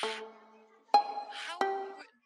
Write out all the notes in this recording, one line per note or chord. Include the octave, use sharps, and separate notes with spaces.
A3
G#5
G4